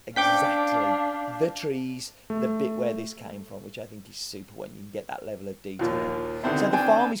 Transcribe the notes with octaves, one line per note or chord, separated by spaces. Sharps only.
C#4 D4 C5 F5 G5 D6 G6 B6
A3
D#2 A#2 F3 A#3
D3 D#3 B3 C4 D4 E4
C4 D4 G5 G#5